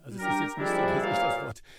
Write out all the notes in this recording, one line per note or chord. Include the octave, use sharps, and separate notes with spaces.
D4 G4 A#4
F3 G3 G#3 C4 D4 E4
A1 A#2 F5